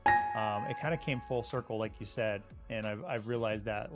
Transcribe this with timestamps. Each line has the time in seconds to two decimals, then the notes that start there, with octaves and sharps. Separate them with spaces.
0.06 G#5 A#6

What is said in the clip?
Um, it kind of came full circle, like you said, and I've I've realized that